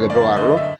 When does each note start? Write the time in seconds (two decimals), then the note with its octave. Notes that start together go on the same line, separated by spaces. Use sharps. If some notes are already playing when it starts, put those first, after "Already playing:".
Already playing: F#2 D3 C5 C#5
0.10 A#3 D5
0.36 D3 D#5
0.57 E5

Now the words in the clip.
que probarlo